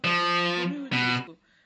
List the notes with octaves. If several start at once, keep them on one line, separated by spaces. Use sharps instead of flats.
F3
B2